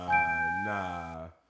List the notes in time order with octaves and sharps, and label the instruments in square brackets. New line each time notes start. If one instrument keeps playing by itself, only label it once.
[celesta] G#5 G6 D7